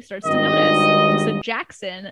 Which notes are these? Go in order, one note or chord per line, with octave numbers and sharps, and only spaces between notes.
G#1 G2 D#3 D#5